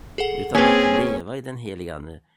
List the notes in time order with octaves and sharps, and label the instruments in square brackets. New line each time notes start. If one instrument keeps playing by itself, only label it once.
[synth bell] G#4 A4 F#5
[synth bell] A#3 B4 [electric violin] C4 G#4 [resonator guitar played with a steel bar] C#4